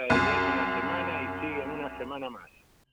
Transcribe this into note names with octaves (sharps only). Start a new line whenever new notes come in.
C2 F#2